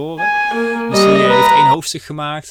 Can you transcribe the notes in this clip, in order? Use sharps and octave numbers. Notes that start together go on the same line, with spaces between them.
G#5
A#3
G3 D#5
B4 A#5